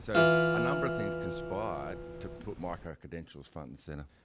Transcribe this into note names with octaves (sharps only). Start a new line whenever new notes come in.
E3 F4